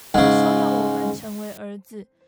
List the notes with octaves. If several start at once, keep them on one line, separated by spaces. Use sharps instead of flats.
G#2 C#3